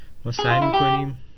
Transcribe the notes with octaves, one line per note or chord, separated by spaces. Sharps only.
G#4
F4
E4
G4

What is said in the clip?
ما سعی می‌کنیم